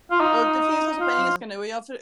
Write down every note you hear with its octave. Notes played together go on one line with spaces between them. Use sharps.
F4
D#4
F4